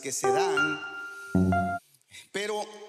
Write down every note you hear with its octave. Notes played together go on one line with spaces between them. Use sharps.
G4
F6
F#2
F5